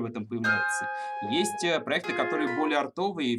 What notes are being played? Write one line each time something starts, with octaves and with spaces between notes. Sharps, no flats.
C5 G#5 D#6 F6
F4 G#4
B5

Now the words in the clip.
в этом появляется. Есть э, проекты, которые более артовые,